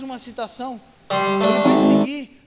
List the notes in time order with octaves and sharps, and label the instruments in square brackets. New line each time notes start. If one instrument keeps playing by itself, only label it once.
[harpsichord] G3 C6
A3 D4
[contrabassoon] G#1